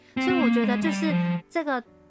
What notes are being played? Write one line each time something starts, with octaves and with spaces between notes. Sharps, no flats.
C4
C4
A#3
G#3
G#3
G3
F3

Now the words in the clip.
所以我觉得就是这个